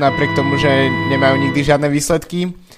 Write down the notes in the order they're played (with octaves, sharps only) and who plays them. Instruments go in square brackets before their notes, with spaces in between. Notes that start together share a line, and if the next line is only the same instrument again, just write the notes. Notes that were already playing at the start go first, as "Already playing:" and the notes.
[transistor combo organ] G#2 E3 B4 B5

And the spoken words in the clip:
napriek tomu, že nemajú nikdy žiadne výsledky.